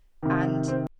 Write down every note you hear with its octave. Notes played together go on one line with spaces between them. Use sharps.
C3 D#3
C4